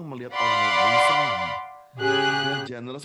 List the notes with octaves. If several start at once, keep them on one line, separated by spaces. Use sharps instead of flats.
D5 F5 F#5 B5 C6 D6
C#3 G4 G#4 F#6